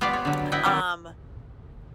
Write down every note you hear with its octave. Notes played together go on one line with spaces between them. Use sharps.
B3 F4 G4 B4 D5
C#5
D3 F#3
E4 B4 D#5 F#5 G5
D#3 F#3 C4 C#5 D5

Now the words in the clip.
um,